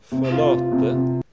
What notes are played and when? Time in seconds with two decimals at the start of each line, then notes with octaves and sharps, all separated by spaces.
0.12 C3
0.32 F4
0.51 F4
0.72 C3
0.91 C3